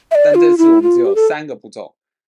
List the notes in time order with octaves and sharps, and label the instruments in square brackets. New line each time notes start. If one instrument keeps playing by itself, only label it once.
[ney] E5
D5
F4
E4
F4
G4
A4